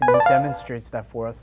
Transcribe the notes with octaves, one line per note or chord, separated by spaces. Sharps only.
G#5
B4
D5
A5
F5